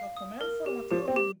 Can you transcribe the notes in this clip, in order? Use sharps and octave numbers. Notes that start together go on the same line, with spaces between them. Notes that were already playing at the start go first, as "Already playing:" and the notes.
Already playing: F5
D#6
A#4
G4
F3 G4
C4
G4